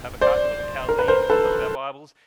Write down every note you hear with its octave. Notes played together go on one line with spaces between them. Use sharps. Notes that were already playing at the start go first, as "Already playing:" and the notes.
C5 D5
A#4
B4
A#4 C5
A4 B4